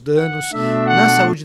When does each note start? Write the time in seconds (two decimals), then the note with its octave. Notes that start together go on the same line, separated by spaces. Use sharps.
0.17 F#5
0.52 B2 A3 D4 E5
0.87 F#5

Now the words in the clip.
danos na saúde